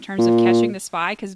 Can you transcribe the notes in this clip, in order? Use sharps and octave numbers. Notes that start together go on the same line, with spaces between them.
A#2